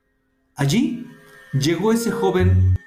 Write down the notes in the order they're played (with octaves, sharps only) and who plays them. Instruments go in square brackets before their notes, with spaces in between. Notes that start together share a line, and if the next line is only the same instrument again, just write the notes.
[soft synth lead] A#4
F#2